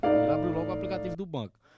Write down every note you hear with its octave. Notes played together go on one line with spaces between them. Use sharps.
A2 A3 D#4 D5 F5